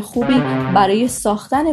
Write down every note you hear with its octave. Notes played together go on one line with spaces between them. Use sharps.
C#3
C#4
D3
C3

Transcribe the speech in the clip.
خوبی برای ساختن